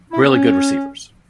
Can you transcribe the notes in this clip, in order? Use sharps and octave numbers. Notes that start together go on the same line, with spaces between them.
E4
B3
C#4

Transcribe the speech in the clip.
really good receivers,